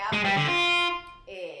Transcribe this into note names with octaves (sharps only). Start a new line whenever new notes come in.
G#3
G3
D3
F4